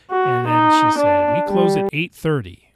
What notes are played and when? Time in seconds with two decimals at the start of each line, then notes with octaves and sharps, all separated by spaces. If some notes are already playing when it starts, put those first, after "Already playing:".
0.11 F#4
0.49 D#4
0.99 D4
1.48 G3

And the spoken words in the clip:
and then she said we close at eight thirty.